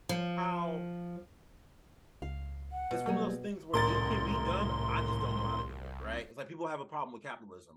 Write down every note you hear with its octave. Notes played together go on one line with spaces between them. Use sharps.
F3
C#2 F5
F#5
B2
F#3 G3 A#3 G#4
D#1 C2 A2 A#4 C6 A6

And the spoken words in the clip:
how it's one of those things where it can be done. I just don't know how to do it. Right? It's like people have a problem with capitalism.